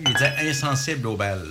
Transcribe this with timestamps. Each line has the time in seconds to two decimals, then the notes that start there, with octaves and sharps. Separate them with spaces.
0.06 F#7
0.15 G#6
0.25 D#7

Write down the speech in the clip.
Il disait insensible aux balles.